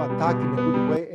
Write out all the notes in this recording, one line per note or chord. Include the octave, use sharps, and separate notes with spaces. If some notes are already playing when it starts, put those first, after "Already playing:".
Already playing: B2 B3
G3
B2
B2
B3
G3